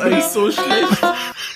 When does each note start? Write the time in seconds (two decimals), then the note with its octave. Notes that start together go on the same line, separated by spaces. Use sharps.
0.12 F3 E4
0.57 F3 F#4
0.70 G4
0.83 F#4
1.03 B3 F4